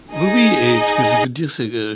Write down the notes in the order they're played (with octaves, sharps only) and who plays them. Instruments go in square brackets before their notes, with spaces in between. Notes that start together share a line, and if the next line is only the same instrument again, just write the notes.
[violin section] D#4 G#4 D#5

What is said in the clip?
Oui, oui. Et ce que je veux dire, c'est